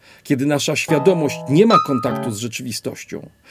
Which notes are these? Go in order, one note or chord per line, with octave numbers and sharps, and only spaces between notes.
E3 D#5 A5
D#6 E6
C#3 A3 G4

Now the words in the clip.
kiedy nasza świadomość nie ma kontaktu z rzeczywistością,